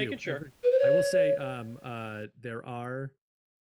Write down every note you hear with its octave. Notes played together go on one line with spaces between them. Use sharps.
B4
C5
C#5